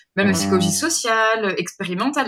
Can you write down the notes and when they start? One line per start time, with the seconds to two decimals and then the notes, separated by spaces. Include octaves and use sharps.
0.22 G#2
0.28 F#2
0.34 E3
0.39 G2